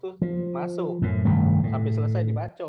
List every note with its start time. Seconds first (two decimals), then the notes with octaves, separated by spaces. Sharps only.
0.22 F3
1.02 F#2 A2
1.25 F1 G2 D#3 A3
1.64 A2